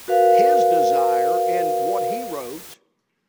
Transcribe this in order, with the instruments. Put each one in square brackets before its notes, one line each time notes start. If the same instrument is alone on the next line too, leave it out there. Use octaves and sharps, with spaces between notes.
[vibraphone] F#4 A#4 B4 F5